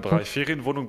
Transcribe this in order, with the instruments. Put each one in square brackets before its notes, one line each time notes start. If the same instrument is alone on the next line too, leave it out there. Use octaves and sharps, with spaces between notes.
[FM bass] E3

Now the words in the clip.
Bereich Ferienwohnung